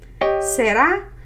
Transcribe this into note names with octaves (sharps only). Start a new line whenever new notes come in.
G4 C#5 D#5 G5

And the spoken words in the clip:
Será?